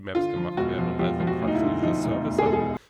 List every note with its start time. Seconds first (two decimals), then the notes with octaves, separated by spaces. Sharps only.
0.15 D3 F4
0.36 F3
0.57 E1 F#4
0.79 F3
0.99 F3 G4
1.20 F3
1.27 F#4
1.41 D2
1.47 D#4
1.55 E4
1.62 D3
1.83 F3 D#4
2.04 E1
2.11 D#4
2.24 D2
2.38 G#4
2.46 E1 A4
2.53 G#4